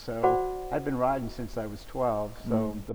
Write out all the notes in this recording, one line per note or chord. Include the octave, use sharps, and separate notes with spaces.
F#4 C5 D5 F#5 B5 D6